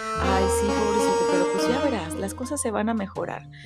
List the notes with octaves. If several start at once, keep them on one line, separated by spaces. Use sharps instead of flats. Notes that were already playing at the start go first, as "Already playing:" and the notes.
Already playing: A3
A#3 C4
A#3 C#4
C#4
D4
D#4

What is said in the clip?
ay sí, pobrecito, pero pues ya verás, las cosas se van a mejorar.